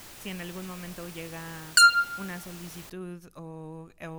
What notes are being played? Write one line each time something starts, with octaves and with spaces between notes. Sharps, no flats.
F6